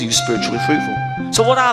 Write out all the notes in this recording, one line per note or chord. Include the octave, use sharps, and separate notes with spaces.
C3 F5
G3 C4
C3 G5
G3 C4
C3
F3 C4
C3 F5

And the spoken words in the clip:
you spiritually fruitful. So, what are